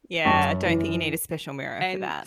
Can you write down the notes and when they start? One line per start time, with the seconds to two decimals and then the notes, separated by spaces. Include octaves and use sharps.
0.25 F#2 A5 C#6
0.65 E3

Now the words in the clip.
Yeah, I don't think you need a special mirror for And that.